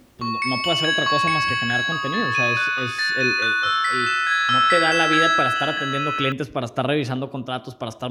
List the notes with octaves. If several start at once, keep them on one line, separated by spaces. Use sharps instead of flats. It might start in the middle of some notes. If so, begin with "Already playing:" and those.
C#6
C#7
F#7
G#6
C#6
C#7
F#7
G#6
D#6
A6
D#7
F#6
D#6
A6
D#7
F#6
E6
B6
E7
G#6
E6
B6
E7
G#6
G#6
F#7
G#6
D#7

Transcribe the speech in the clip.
pues, no puede hacer otra cosa más que generar contenido. O sea, es, es el, el, el, el, no te da la vida para estar atendiendo clientes, para estar revisando contratos, para estar